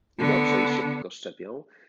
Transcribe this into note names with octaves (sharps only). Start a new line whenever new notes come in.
D3 B3